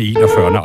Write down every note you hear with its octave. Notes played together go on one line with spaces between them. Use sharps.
A4
A#4